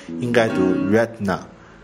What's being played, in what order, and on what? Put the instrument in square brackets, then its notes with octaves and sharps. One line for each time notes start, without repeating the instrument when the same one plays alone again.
[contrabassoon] E2
A#1
[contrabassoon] B2 [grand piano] D#3 C#4 C#5
[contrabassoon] A1